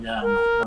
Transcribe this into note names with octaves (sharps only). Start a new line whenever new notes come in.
A#4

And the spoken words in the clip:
ya no, no